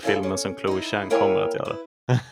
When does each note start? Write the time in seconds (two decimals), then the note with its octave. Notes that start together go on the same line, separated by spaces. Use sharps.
0.03 C#3 C#4 E4 F4 A4
0.23 C#4
0.67 D#4 E4
1.10 A#3 E4 A#4 C#5 G5 G#5
1.65 E4 B4